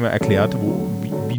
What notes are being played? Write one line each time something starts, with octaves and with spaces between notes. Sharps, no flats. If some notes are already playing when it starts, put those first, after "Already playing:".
D3 F#3 A3 A4
D3 F#3 A3
D3 F#3 A3